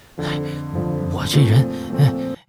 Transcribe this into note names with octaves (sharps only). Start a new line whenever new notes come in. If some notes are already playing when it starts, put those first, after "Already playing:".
F2 D3 F3
F2 D3 F3
A#2 F3 A3 C4
A#2 F3 A3 C4